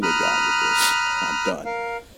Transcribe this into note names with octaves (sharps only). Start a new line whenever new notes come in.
A#5 B5 D#6 F6 F#6
A#4 F5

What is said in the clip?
with God with this. I'm done.